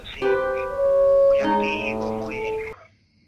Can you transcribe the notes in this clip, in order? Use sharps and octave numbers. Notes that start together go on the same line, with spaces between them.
G4 B4 C5
C#5
G#3 D#4 C#5
A2
A4